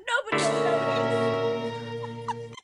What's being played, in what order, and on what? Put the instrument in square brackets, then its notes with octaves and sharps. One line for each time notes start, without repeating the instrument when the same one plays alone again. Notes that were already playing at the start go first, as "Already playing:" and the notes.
[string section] A#2 A#4 [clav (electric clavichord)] D3 A3 E4 [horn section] C#4 F#4 E5